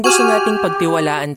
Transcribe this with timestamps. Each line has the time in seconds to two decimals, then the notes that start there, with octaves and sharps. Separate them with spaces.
0.04 F#4 G4 G#5 F6